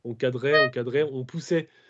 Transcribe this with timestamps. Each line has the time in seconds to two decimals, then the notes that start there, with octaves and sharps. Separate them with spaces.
0.53 D#5